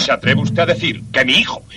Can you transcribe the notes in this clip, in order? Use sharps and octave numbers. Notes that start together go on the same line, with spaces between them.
A2 C3 E3 F3 G#3 A3